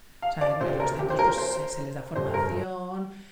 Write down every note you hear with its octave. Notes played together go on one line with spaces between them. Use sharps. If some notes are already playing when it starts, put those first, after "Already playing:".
F5
D5
D2 C3 F3 C5
A#4
G4
C5
A#4
C5
G1 F2 C3 C5
A#4